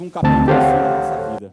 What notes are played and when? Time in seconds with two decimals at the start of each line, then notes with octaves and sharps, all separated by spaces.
0.23 D2 D#3 C4 A5
0.48 G4 A4 C5 C#5 F5 F#5